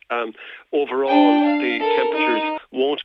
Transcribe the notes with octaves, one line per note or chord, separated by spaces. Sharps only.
D4 G5
F5
A4 A#4
D#4